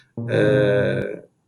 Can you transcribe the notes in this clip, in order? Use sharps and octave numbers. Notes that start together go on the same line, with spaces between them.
A#2
D#3
G2 C3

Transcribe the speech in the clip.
é,